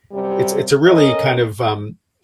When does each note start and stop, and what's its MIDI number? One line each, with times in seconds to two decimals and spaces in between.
0.12 0.71 42
0.12 0.71 48
0.12 0.71 55
0.86 1.36 61
0.86 1.36 69
0.86 1.36 70
0.86 1.36 75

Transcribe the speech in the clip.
it's it's a really kind of um,